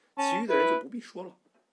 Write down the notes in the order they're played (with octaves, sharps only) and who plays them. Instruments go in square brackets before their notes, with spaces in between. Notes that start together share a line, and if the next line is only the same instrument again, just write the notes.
[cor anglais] C#4 [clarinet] A5
[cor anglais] E4 [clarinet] B4